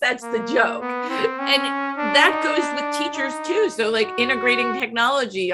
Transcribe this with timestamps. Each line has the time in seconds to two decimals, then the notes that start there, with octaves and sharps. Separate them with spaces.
0.23 A#3
0.81 B3
1.10 C4
1.39 C#4
1.97 D4
2.27 D#4
2.56 D4
3.14 D#4
4.02 F#4